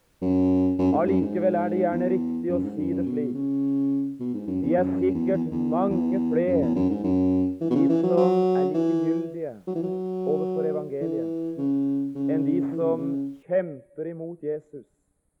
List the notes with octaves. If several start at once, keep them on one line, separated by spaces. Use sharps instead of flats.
F#2
F#2
G#2
F#2
G#2
E2
F#2
G#2
F#2
F#2
B2
C#3
B2
G#2
F#2
E2
F#2
F#2
E2
E2
E2
E2
F#2
E2
F#2
G#2
F#2
E3
B2
C#3
E3
F#3
F#3
E3
F#3
E3
F#3
E3
C#3
C#3
E3
C#3
B2
C#3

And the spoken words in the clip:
Allikevel er det gjerne riktig å si det slik. De er sikkert mange flere, de som er likegyldige overfor evangeliet, enn de som kjemper imot Jesus